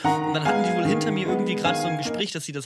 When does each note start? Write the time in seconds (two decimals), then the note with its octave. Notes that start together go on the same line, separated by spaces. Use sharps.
0.04 D#3 F#5 A#5
0.45 G#3 B3 F5 G#5
0.85 D#3
1.25 G#3 B3
1.65 D#3 F5 G#5
2.05 A#3 D#4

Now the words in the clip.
Und dann hatten die wohl hinter mir irgendwie gerade so ein Gespräch, dass sie das